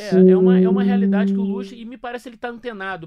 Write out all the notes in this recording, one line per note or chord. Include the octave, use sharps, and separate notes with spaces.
F#3
F#3
G3